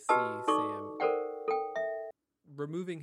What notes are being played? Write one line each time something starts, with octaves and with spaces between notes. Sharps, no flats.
F#4 G4 B4 D#5 A5 E6
D#4 A4 D5 C#6 D6
A4 A#4 C5 D5 F#5 G5
A4 G5
E5